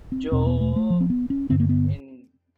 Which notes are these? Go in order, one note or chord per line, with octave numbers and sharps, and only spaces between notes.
C4
E2 B2 C4
B3
A3
A3
F3
C4
B3
C#4
G2 D3 C4
A#3
B3